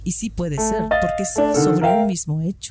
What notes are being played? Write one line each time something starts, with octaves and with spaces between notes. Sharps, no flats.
A3
D#5 F5 A6
A3 D4
D3 D#3 A4
A#4 E5 F5 G5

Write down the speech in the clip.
Y sí puede ser, porque es sobre un mismo hecho.